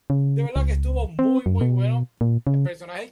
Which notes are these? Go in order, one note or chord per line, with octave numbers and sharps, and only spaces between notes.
C#3
C#2
C4
F#2
B2
A#2
C#3